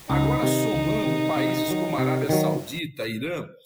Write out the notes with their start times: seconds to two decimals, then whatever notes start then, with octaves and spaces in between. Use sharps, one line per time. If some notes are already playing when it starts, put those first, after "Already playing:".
0.10 C#2 D#4
0.42 C3 D#3
0.72 C#2
1.04 C3 D#3
1.36 C3
1.67 D#3 F#3
1.98 C3
2.29 D#3 F#3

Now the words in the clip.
Agora, somando países como a Arábia Saudita, Irã,